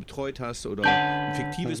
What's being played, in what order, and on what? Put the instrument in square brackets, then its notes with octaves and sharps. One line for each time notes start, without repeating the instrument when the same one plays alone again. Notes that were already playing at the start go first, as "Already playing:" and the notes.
[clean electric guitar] D3 C#4 B4 [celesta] F#5 A5 G6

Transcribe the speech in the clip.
betreut hast oder ein fiktives